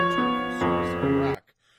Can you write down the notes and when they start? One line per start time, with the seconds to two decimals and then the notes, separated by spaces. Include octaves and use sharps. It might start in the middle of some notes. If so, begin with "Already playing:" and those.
Already playing: F3 C#5
0.18 B3
0.61 F2
1.03 C#3